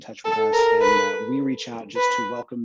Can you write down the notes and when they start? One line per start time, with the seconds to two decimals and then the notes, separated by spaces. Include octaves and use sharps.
0.25 A4
0.53 A#4
0.81 B4
1.96 B4